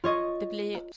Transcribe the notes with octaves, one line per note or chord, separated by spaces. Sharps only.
F4 C#5 D#5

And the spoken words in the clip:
Det blir,